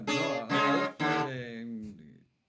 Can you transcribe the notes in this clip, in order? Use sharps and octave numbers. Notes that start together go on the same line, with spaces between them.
C#4 D4 G#4
C#3 G#3 C#4
D#2 D3